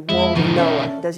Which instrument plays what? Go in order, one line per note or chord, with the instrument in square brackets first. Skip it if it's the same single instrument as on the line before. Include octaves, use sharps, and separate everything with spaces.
[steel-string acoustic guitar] F2 G#3 A5 [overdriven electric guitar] E4
[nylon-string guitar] E2 D#4 [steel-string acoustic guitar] G#2 D3 F3 [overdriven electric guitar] B2 D#3
[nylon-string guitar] C#4 D4 E5 [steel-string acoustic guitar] A4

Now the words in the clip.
world of Noah. Does